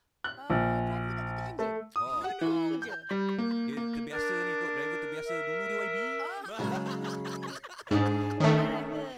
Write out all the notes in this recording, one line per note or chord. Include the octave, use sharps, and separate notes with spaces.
F#6
A#1
A3
D#6
F#5
E3
G6
G3
A#3
A#3
D4 A#4
E5
C#3 F#3 G#3
G#2 D4 G#4
D#3 A3 C#4